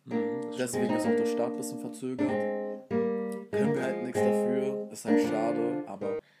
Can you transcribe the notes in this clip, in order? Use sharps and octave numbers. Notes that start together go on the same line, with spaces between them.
A#3 D4
G#3 C4
C4 D#4
A#3 D4
D4
G#3 C4
G3 A#3
G#3
A#3
F3 G#3
G#3 C4
A#3 D4
D3 F3
D#3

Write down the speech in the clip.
Mhm, Deswegen ist auch der Start ein bisschen verzögert. Können wir halt nichts dafür. Ist halt schade, aber